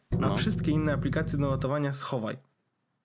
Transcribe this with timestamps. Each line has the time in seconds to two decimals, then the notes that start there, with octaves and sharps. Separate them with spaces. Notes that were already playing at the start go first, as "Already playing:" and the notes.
0.12 G1 A#2 E3 F#3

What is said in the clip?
a No. wszystkie inne aplikacje do notowania schowaj.